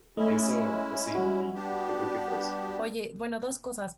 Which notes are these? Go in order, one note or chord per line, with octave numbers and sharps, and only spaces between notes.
G#3 A3 C#4 E4 D#5
G3 F#4
B3 D4 G4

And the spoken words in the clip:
eso, pues sí, y yo creo que fue eso. Oye, bueno, dos cosas.